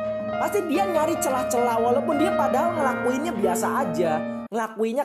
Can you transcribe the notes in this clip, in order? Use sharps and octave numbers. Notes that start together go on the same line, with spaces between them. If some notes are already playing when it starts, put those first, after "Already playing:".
Already playing: A2 D#5
A2
D#5
F5
A2
A2 D5
D#5
A2
F5
A2
D#5
A#2 F5
D#5
A#2
A#2 F5
D#5
D#5
A#2 D5
A#2
C5
A#4
A#2
A#2
A4
A#2
A#2
D#5
A#2 D5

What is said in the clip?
Pasti dia nyari celah-celah walaupun dia padahal ngelakuinnya biasa aja, ngelakuinnya